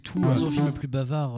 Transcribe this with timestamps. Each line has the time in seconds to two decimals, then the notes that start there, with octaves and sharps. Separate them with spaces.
0.17 D4
0.23 C3 C4
0.37 E4
0.46 D4
0.57 D3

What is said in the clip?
tout C'est euh, son film le plus bavard.